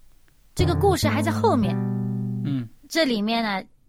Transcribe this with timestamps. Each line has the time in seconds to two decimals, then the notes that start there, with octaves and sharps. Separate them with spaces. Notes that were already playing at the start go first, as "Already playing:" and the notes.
0.59 F2 B2 D3 D#3
1.02 G#2 A3
1.62 B2 G3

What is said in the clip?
这个故事还在后面，嗯这里面呢，